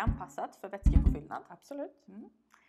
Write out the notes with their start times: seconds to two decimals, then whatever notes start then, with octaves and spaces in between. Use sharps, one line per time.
0.07 C#4
0.86 D4
0.95 C#4
1.06 C4